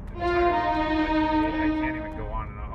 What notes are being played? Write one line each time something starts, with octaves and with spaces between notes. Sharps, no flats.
F4
D#4
D#4